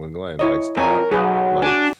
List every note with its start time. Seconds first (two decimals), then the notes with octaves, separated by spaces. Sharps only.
0.39 E4 C#5 D#5
0.77 F2 A#4 C#5 G#5
1.12 B1 F#3 G#4 B4
1.62 D4 F#4 G#5